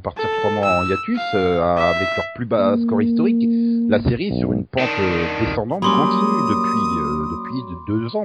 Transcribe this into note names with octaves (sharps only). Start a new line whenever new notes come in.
A4
E6
F5
E5
A#3
B1
D#3 D4
F#3 G3 A#3 C#4 B5 C6 D6 D#6